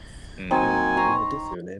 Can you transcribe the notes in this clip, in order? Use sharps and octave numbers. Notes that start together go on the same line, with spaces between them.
F#3 A#3 C4 D#4 G#5
A#5 C6 C#6